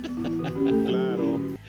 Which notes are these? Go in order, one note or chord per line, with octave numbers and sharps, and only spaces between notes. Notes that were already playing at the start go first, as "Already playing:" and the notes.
Already playing: B3
E3
E4
E3
D3 F#4
C#4 G4
A3 A4
F#3 G4
D3
E4
C#4
D3 F#4